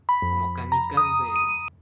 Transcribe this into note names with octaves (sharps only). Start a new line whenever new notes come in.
B5
F2
A#5
D#6
D#7